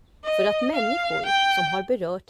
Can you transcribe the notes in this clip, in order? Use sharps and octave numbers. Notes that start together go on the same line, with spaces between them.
D#5
F5
G5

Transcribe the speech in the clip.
för att människor som har berört